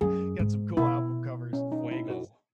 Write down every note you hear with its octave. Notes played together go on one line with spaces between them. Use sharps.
F#2 G#4
G#2
B2 E4
C#4
D#4
E4
F#4